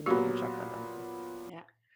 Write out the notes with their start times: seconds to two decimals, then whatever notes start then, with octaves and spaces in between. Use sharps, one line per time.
0.06 A#2 F#3 B3 F4 G4